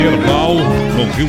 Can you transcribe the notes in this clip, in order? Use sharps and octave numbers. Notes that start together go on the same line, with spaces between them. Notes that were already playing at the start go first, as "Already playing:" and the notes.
Already playing: G#2 G3 A#3 C#4 D#4
F4
C#3 G#3 C#4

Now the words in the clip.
Erval, no Rio